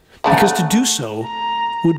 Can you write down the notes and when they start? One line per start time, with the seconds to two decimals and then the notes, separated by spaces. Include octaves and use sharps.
0.24 C#3 A3 D4 D#4 F#5
1.23 A#5